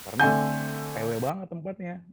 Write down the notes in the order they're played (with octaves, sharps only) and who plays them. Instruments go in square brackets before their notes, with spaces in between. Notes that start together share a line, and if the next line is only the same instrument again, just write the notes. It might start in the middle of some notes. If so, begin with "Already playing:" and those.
[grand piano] D3 A3 C4 G#5 G6